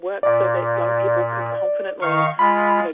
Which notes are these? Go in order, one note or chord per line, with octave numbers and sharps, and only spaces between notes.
A#2 D5
D#3 F5 C#6
G#3 F4 B5